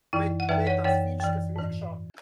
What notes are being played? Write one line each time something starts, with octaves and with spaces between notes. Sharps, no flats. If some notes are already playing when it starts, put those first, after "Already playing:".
F#2 E3 E4
F#5
F#2 E3 B4 E5
C#5 F#5
F#2 E3 C#5 F#5
F#2 E3
G#2 E3